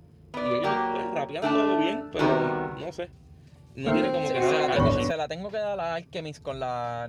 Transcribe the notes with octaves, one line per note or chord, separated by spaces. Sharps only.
B3 D5
F#3 A#3 G4
A3 D4 G5 A5
C3 D#3 G3 B3 F#4
D#3 A3 A#3 C4
F#4
A1 E2 G2 B2 D3 B4 C#5 C#6